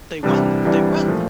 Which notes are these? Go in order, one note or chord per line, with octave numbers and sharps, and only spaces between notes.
C2 C3 E3 G3 D4
C2 C3 E3 G3 D4
A#2 F3 A3